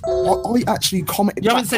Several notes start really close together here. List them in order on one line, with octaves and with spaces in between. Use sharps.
E5 F#4 C5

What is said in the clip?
I, I actually commented back said...